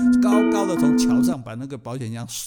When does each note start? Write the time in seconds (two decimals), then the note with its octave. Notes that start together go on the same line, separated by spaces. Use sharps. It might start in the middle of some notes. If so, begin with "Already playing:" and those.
Already playing: B3
0.32 E4 A4
0.77 B3